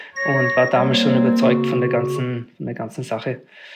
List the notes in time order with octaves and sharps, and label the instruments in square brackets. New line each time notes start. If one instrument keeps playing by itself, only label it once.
[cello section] C#5 [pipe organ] A#6
[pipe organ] G3 C#5 [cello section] A#3 C4
[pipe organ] C#3 F#4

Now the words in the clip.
und war damals schon überzeugt von der ganzen, von der ganzen Sache.